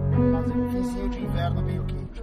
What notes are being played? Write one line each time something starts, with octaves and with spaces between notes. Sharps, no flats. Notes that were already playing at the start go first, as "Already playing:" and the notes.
Already playing: F#2 C#3
B3
B3
F#2 C#3 G#3
F#3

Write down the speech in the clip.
Quase um finzinho de inverno meio quente.